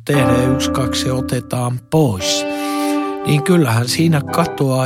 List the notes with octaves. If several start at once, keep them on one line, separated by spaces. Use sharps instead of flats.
E2 C4 D4 D6 E6 G#6
D4 G4
G2 C3 E3
D#4 G4 G#4 B4 F#5 G5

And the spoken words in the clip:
tehdä ja yksi, kaksi se otetaan pois niin kyllähän siinä katoaa